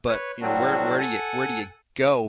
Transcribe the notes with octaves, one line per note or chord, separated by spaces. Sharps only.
B4 C#5
A2 F#3 G3 C4 D4 F#4
A4 F#5 G#5